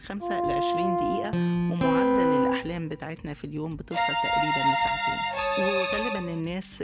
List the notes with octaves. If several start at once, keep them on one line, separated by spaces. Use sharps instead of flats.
F4
F3
C4 B4
F5 A#5
C#5 A5 D#6